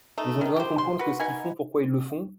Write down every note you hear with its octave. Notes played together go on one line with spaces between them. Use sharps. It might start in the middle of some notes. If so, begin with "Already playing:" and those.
A3 D#4
D#3 D#4
G4 C5
C6
F#4 B4
B3 D#4 G#5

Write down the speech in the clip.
Mais ils ont besoin de comprendre que ce qu'ils font, pourquoi ils le font.